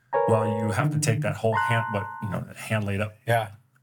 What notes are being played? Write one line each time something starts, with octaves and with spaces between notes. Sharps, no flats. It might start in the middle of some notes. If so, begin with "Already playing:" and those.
A#4 B4 C#5 G#5 A#5
D3 D#3
A5 A#5 C6 F#6